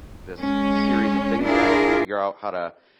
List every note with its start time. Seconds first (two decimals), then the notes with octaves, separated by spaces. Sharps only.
0.41 G#3 C#4
1.44 D4 E4 F4 G#4 A#4